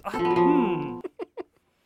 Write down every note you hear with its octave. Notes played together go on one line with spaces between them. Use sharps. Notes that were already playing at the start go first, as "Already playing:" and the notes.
A4
F3
B3
F#3
F3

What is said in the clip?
I, hmm.